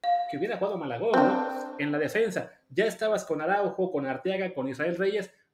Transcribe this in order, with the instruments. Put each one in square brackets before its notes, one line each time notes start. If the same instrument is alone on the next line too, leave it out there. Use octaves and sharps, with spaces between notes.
[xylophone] F5
[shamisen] C4 D4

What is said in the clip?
que hubiera jugado Malagón, ¿no? En la defensa, ya estabas con Araujo, con Arteaga, con Israel Reyes,